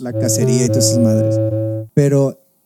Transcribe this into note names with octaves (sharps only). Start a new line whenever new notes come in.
A2
C3
A2
A2